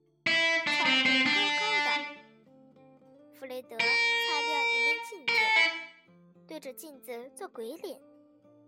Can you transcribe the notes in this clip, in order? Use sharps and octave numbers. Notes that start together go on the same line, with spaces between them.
E4
D4
C4
C4
D4
A#4
A#4
A4
E4